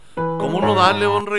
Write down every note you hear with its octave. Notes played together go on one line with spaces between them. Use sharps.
E3 B4
G#3
G#2 C#5
G#2